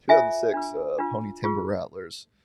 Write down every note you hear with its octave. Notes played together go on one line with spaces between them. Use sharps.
F4 A4 C5 E5 G#5
D4 F4 B4
D4 F4 B4
F4 G#4 B4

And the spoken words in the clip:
2006 uh, Pony Timber Rattlers